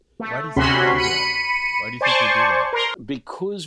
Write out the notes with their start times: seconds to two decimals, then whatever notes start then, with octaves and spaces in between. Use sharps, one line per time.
0.20 A3
0.56 D2 C3 C#4 F#4 B5 C6
0.97 B5 C#7 D#7
2.01 C5 D5 G#5 A5 C6 C#6
2.73 A#4 C6